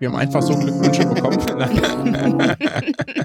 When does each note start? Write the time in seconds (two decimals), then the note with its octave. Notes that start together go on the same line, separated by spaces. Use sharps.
0.09 C#3
0.33 F3 A3 D4 F4
0.56 C#3
0.79 F3 A3 D4 F4
1.02 B3
1.26 D#4 F#4 A4
1.50 B3
1.73 D#4 F#4 A4
1.97 C#3
2.19 E3 G#3 B3 D4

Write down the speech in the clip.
Wir haben einfach so Glückwünsche bekommen.